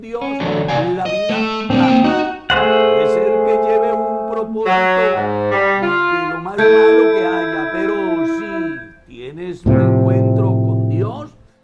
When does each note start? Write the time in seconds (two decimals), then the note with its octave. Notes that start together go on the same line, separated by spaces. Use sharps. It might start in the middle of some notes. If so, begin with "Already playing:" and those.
0.21 C#4
0.40 F2 D3 E3 F#3 A3 D4
0.68 C3 F#4 D5 F5 G#5
1.06 D#5
1.30 A3
1.70 A#2 C4 D4
1.83 A#3 G5
2.04 D#4 F#4 F#5
2.50 A3 G#4 C5 F#5
4.66 F#3
5.14 G#2
5.52 G3
5.82 F4
6.58 A3 E4 G6 G#6 D7
9.66 A2 C3 F3